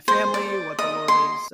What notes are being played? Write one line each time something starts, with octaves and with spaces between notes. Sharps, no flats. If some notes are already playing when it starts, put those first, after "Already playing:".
C5
D5
D#5
C6